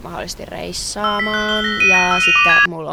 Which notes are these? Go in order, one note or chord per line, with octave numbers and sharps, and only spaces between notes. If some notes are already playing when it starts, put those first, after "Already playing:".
E6
B6
F#6
G7
A#6
D#7
A#6
E6
F7
D6
G#6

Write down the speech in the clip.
mahdollisesti reissaamaan. Ja sitten mulla